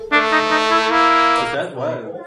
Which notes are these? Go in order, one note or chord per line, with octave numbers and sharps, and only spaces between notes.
A3 D4
D#4
D#4
E4
A#3 E4